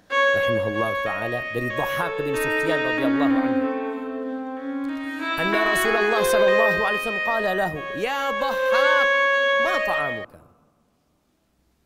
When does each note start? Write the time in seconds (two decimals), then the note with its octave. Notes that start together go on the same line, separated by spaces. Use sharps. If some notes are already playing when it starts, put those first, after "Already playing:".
0.10 C#5
0.74 C#5
1.06 D#5
1.70 C#5
2.02 A4
2.34 D#4
2.66 D#4
2.98 C#4
3.30 C4
3.62 A3
3.93 C4
4.25 C4
4.57 C#4
4.89 D#4
5.20 E4
5.53 F#4
5.85 G#4
6.16 C5
6.48 D#5
7.76 C#5
8.07 C#5
8.40 C5
8.71 C#5
9.67 D#5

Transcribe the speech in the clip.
rahimahullah taala dari Dhahhak bin Sufyan radhiyallahu anhu. Anna Rasulullah sallallahu alaihi wasallam qala lahu, "Ya Dhahhak, ma ta'amuka?"